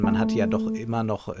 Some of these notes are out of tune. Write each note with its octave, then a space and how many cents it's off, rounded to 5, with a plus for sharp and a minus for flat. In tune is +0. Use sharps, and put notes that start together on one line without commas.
A3 +0